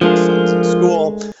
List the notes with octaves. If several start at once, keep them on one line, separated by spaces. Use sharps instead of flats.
F3 G#3 A3 D4 F4 A#4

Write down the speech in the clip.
My son's in school.